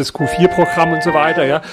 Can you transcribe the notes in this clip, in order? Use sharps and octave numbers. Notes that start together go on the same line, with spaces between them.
D#3 F5 A5
C3
D#3
A#2 G5 A#5
F5 A5
F3